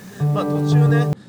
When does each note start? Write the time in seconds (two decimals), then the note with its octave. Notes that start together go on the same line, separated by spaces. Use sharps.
0.20 D3
0.37 G3
0.55 G3
0.72 D3
0.88 D3